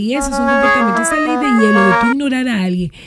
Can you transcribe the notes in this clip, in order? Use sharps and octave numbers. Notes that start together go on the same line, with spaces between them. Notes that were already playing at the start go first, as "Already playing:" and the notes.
C#4
C#4
C#5
G#4
A#3
E4
D#5
B3
G#4
C#5
A#3
A#4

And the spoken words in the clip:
Y esos son comportamientos. Esa ley de hielo, de tú ignorar a alguien,